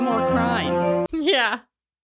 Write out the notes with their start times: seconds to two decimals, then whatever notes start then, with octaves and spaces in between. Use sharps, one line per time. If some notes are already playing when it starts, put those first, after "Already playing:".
Already playing: C4 F4
0.11 F2
0.28 F2
0.46 F4
0.64 F3 F4
0.82 D5